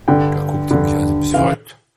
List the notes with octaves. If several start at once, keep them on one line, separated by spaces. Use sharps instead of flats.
G2 D3 G5
G2 D3
C#3 E3 F5